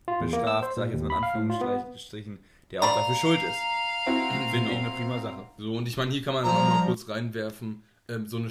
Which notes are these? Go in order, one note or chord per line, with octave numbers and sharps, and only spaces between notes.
F4
E2
A#3
E6
C5
A#2
D#2
B5
F5
A2
F4
B3
A3 D5 F5 A#5 B5
C4 E4 F#4
F3 G3 A#5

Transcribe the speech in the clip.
bestraft, sage ich jetzt mal in Anführungsstrichen, der auch dafür schuld ist. Finde Genau. ich eine prima Sache. So, und ich meine, hier kann man dann auch mal kurz reinwerfen, ähm, so eine